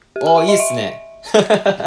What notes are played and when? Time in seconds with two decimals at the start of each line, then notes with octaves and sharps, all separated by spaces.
0.16 G4
0.27 G#5
0.38 E5
0.49 D#5
0.59 E5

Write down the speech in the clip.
おー、いいっすね。